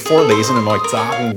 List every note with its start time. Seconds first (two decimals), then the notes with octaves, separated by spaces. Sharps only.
0.06 G#4
0.18 A4
0.31 C5
0.44 D#5
0.56 C6
0.70 D#6
0.84 A#4
0.97 C#5
1.12 F5